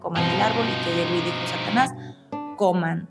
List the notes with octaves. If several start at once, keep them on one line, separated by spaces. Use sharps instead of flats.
G2 B2 F3 C4 D#4
D4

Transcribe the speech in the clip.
coman del árbol y que llegó y dijo Satanás, coman